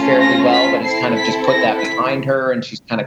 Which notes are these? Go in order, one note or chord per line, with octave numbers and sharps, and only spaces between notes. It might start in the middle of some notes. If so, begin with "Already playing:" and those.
Already playing: A3 C#4 F4
A#6
B6
C4 E4 A4 C7
B6
A#6
B6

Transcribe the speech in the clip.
fairly well, but has kind of just put that behind her, and she's kind of